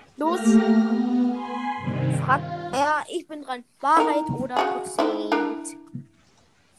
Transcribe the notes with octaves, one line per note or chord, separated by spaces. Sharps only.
A3 A#3 G4 F6 A#6
B3
G#5 B5 C6
G2 C3 D#3 G3
F4
D#4 E4 A#4
C#3 F#4 G#4
C4 D#4 E4
D4 E4 A#4